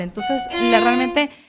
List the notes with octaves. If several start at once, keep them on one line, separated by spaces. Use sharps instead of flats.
F#5
F4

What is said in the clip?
Entonces, realmente